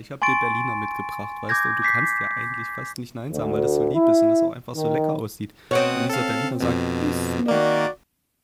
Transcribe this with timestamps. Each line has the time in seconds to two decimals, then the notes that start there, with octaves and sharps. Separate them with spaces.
0.22 G#5 C6 C#6 A6 D7
1.49 D6 G6 G#6 A#6
1.82 D6 G6 B6 C7
3.33 D2
3.94 E4
4.76 D#3
5.71 B2 C4 C#5 F#5 D#6
6.10 A4 F5
6.60 F2 B2
7.48 D#3 A#3 F#4 D5